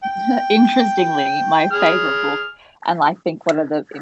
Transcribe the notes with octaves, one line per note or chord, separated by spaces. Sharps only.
G5
G#4 F6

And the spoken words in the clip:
Interestingly, my favorite book, and I think one of the